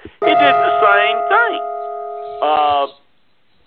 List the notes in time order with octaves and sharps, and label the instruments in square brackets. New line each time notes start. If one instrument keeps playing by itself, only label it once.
[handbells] G#4 E5 F5